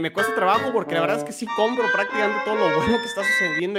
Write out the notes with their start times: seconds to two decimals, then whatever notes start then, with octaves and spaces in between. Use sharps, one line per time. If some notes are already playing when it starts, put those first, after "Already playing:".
0.18 A#3 A4 C#6 G6
0.54 C#4 E5 A#5
0.86 D3
1.47 A#5 D6
1.79 B4 G6
2.11 C#4 C5
2.54 A#4 C#5
2.87 A6
3.20 C5 B6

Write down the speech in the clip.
me, cuesta trabajo porque la verdad es que sí compro prácticamente todo lo bueno que está sucediendo